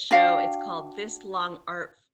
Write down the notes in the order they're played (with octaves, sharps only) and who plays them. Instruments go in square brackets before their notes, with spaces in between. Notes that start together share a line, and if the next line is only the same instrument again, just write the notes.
[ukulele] D4 F#4 F5 G5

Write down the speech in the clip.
show. It's called This Long Art